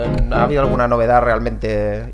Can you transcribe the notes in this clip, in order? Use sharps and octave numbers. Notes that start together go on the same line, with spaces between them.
D2 D3 F3 G#3
D2 D3 F3 G#3
D2 D3 F3 G#3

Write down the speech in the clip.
¿Ha habido alguna novedad realmente?